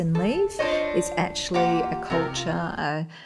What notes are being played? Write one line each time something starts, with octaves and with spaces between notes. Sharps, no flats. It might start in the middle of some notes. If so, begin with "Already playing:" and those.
A4
D4 F4 C5 C#5 D#5
A#3 F4 G4 F#5
C3 G4 A#4
F4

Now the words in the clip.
and leave. It's actually a culture, a,